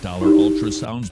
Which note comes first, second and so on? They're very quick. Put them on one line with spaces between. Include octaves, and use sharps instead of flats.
E4 D#4 G4